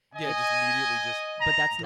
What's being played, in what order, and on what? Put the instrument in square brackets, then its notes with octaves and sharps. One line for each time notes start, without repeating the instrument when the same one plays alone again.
[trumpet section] D#5 G#5
[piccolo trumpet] A#5